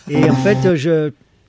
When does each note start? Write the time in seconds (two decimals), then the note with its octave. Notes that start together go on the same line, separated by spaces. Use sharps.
0.14 C3 C4
0.47 C3 C4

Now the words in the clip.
Et en fait, je,